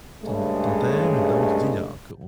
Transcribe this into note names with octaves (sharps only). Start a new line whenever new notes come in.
G2 C#3 G#3 A3